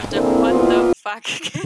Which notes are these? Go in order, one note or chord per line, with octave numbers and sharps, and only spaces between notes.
D3 A#3 C4 E4 G#4
A#2 B3 E4 F4